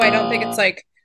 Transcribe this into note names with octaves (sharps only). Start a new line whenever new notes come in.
A#1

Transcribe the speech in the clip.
I don't think it's like,